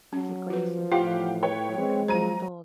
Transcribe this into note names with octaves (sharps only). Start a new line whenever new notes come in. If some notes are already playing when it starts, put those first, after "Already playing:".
F#3 C#4
F3 F#4 B4
A2 F4 G4 F5 F#5
B4 C#5 G5
G#3 C4
F3 F#3 C5 A#5 D#7